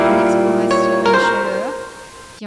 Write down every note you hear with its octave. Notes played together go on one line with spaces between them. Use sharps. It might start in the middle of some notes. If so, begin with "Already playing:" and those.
Already playing: A#2 G3 A#3 E4 F5
C#5
A#4
C5